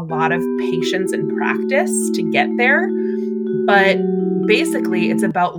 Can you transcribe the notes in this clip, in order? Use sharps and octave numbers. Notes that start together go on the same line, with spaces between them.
B3 G4
B3
F#4
E4
A3
A3
A3 F#4
A3
E4
A3
A3
F#4
F#4
A3 G4
A3
F#4
F#3 G4
F#3
E4
E4
A3
A3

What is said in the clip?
lot of patience and practice to get there. But basically it's about